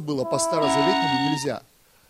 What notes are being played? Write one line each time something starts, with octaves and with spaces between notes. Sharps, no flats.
E4
C#4 F#5 A#5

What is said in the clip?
было по старозаветнему нельзя.